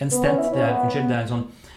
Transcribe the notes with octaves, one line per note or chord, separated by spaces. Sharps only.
B3
C#4
E4
C#4
B3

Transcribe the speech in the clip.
En stent, det er, unnskyld, det er en sånn